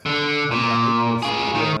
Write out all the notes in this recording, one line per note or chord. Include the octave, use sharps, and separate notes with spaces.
D3
A#2
F4 G#4
D#3